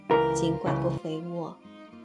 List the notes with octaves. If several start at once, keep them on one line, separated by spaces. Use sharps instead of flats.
C#2 C#3 E3 A#4
C#2 C#3 E3